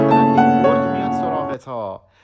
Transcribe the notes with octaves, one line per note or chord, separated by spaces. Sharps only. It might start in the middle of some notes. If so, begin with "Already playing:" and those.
Already playing: C#3 A3 C#4 E4
A5
F#5
C#5